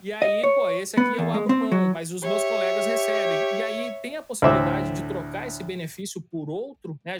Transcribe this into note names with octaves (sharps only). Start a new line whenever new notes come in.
D#5
C#5
B3
E2
G#3
C4
F#3
G4 C#5 E5
D2 A2 C5 E5 D6 E6